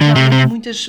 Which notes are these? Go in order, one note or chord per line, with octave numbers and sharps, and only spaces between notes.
D3
C3
C3